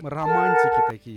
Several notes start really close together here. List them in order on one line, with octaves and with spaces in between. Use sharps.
A5 A#4 A4 F#5